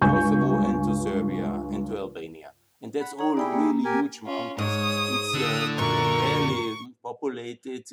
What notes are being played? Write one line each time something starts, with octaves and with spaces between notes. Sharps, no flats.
C#2 G2 G#5 C#6 G6
F#5 B5
D#4 C#5 A#5
E4 G4 G#4 D5 G5 B5
A#3
G4 A#4 G#5
C#4 F4
G#2 C#5 D#6
D3 E6
F#2 A#2 A#4 C#6